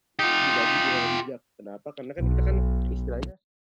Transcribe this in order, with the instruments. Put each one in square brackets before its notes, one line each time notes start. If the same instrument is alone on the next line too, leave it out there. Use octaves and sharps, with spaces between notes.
[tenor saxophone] D#4 [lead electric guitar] F4 G4
[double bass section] B1